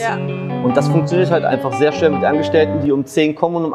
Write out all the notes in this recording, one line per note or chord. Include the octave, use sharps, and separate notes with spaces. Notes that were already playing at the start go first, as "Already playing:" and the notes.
Already playing: C#3
F#3
F#3
B3
D3 G4
C#4
C#3 G3
G3
C#4
G4
F#2 C#4
G4
G2 D4
D4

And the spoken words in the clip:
Ja. Und das funktioniert halt einfach sehr schwer mit Angestellten, die um 10 kommen und um